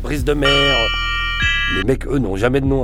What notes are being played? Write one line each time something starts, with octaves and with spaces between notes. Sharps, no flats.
D6 F6 A#6 D7 F#7
G#6 B6 E7 G7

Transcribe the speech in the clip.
brise de mer. Les mecs eux n'ont jamais de nom.